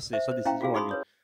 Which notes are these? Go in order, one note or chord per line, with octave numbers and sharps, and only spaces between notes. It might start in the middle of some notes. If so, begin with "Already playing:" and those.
C5 E5
C5
C#4 E4 F5 G5 A#5
F4 F#4 G#4 F5
D#4 G#4 B5 C6 D#6
B4 C#5 D#6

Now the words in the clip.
c'est sa décision à lui.